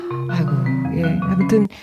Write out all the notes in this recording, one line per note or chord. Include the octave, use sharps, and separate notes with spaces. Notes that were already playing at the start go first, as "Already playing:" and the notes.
Already playing: F4
C3
F#3
D#3
C4
F2
F#3
C#3
C#4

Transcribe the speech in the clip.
아이고, 예. 아무튼,